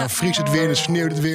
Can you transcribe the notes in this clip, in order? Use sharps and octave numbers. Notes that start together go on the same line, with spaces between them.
A#3
G#3
E3
D#3
D#3
C#3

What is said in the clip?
dan vriest het weer en dan sneeuwt het weer.